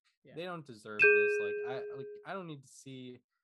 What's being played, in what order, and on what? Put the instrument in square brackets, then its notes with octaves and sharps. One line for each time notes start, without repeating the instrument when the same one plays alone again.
[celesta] G#4 G6 D#7 E7